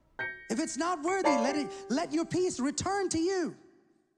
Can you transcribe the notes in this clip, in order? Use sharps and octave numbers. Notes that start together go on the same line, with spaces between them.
G6 A#6 C#7
C#7
C#5 D5 F5 A5 B5 C7
G4